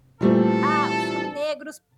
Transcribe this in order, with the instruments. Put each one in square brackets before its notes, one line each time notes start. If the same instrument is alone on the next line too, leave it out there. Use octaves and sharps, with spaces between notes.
[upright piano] A#2 A3 [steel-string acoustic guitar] E3 G3 C4 [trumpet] A4